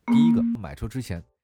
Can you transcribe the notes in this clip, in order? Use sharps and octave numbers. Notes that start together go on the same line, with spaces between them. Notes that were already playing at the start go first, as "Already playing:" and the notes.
A#3